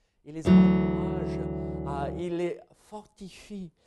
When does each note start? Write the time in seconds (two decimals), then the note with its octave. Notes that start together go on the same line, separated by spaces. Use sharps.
0.45 D2 E3 F#3